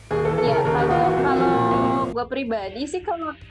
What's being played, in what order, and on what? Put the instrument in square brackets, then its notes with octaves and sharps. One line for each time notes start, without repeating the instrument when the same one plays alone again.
[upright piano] D#2 G#4
A4
E3
A4
C#3 A#4
D#2 A#4
G4
D#2
F4
E3 F#4
C2
F3
A#2
C2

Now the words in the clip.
Ya, kalau kalau gue pribadi sih kalau